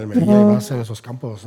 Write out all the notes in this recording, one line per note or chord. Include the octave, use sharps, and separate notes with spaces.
B3
E3
G#3